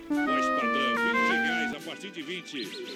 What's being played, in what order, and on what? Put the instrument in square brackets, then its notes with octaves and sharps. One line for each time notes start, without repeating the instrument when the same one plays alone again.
[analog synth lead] D4
[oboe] F#5
[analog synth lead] C4 [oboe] D#5
[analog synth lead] A#3 [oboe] D5
[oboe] A#4
C5
G5
F#5